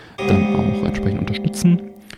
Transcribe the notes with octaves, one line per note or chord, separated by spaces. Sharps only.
D#2 G#2 D3 G3 C#5 D#6